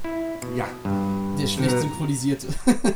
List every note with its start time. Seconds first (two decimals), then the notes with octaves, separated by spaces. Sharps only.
0.04 E4
0.42 B2
0.85 G2
1.68 A#5